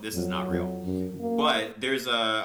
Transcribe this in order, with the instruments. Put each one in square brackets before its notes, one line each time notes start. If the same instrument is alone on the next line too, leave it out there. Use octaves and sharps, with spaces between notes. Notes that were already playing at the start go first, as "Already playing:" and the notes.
[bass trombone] F2 [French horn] F#3
[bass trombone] F2
F#2
[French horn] A#3